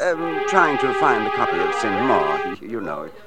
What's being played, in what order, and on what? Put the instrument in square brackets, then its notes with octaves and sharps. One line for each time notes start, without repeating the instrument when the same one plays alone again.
[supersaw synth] G4 G#4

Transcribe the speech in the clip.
Um, trying to find a copy of St. Mawr. You, know.